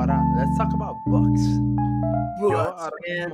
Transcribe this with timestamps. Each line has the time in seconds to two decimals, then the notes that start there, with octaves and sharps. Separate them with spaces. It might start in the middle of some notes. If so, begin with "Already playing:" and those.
Already playing: D2 D3 F3 A3 C4
0.10 A5
1.06 C2 B2 G#3 D4
1.78 G#5
2.03 E5
2.14 F5
2.49 A2 G#5